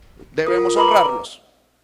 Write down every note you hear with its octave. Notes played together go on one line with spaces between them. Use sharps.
F4 A#4 D#6
B4 A#5 B5 D6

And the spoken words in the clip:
Debemos honrarlos.